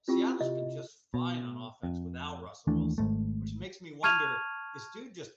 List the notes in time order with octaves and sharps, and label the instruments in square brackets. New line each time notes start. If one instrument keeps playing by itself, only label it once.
[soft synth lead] C4 [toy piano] E4 F4 G4
[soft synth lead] C3 [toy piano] D#5
[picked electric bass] B2
F2
D#2 E3 A3 D4
G#1 G#2 A3
[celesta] A5 C#6 F6 G#6 D#7 F7